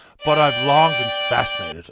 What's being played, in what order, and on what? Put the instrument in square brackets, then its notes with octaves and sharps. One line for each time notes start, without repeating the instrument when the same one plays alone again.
[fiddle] D5 G5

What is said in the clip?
but I've long been fascinated.